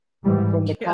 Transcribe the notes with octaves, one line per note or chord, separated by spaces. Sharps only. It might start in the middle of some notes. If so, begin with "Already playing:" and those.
G#2 E3 G3